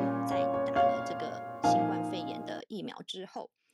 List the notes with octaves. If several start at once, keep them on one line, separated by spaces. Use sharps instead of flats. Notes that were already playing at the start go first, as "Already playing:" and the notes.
Already playing: A#2 G3 C#4
C#5
C#5
C#5 F5
A#2 F3 A#3 D#4 F5 G#5